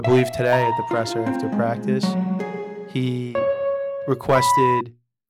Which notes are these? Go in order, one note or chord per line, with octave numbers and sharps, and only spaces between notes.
E5
A#5
F4
C4
G#3
F#3
G#4
C#5
B5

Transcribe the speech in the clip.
believe today at the presser after practice, he requested